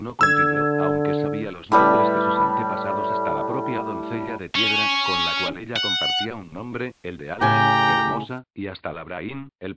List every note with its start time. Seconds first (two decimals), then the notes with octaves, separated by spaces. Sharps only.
0.21 D3 E6 G#6
1.72 A2 G3 B4
4.55 C#4
5.76 F#5
7.41 A2 C#3 G4 G5 G#5 A#5